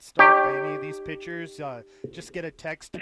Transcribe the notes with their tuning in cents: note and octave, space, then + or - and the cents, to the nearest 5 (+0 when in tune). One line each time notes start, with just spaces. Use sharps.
D#4 -35 G4 +0 C#5 +0